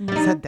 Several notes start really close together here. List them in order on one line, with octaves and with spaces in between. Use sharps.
G3 D4 D#4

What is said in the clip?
سد